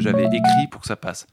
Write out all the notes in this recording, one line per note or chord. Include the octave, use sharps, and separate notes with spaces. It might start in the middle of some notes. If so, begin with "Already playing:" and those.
Already playing: B2 F#3 A3
C#5
E5
F#5